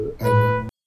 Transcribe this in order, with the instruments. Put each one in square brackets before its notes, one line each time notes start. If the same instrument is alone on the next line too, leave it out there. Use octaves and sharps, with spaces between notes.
[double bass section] A2 [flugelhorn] B4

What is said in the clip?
N y,